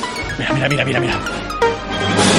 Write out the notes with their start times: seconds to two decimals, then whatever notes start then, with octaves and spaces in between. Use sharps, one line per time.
0.03 B5
0.16 C#7
0.29 G#6
0.50 D#4
0.70 E6
0.97 F4
1.12 E6
1.26 F6
1.50 D#6
1.62 A#4